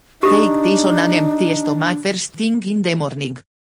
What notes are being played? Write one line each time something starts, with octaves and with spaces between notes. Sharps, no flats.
D4 D#4 G4 D#6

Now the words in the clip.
Take this on an empty stomach first thing in the morning.